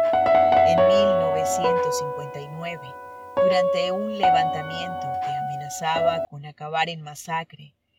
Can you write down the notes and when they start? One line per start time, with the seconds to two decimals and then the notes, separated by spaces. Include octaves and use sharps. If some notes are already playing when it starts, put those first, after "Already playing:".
Already playing: E5
0.13 F#5
0.26 E5
0.35 F#5
0.52 F#5
0.57 E5
0.78 C#5
1.64 B4
3.37 C#5
4.23 F#5
5.96 E5